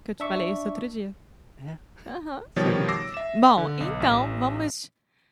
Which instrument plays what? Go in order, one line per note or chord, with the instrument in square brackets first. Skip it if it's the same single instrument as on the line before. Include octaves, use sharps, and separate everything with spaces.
[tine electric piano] D4 E5 C#6 D6
[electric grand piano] B2 D#3 F3 G3 C#5 A6
D6 E6 A#6 C7
E5 E7
D3
B1
A1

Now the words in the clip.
que eu te falei isso outro dia. É. Aham. Sim. Bom, então vamos